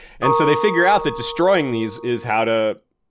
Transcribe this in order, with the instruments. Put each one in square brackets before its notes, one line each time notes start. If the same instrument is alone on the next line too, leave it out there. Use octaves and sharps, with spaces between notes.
[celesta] A#4 A#5 C#6 D#6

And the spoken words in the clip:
and so they figure out that destroying these is how to